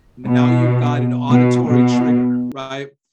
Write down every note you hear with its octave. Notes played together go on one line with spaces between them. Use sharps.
B2
B2
B2